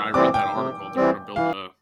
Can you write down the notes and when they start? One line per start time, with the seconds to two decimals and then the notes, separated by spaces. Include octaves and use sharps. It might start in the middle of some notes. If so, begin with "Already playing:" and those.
Already playing: E6
0.14 E3 G3 C4 D6
0.34 G5
0.55 C3
0.96 E3 G3 C4
1.36 E3 F5